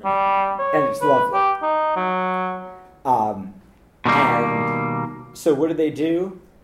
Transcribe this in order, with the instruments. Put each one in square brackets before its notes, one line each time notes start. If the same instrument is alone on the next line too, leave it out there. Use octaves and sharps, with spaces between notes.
[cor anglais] G3
C#5
B4
G4
D#4
F#3
[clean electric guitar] B2 D#3 G3 A#3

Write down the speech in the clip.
and it's lovely. Um, and so what do they do?